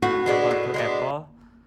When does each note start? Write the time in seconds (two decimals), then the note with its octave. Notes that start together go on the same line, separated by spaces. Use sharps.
0.02 A2 F#4
0.26 G#3 B3 D4
0.51 A2
0.74 G#3 B3 D4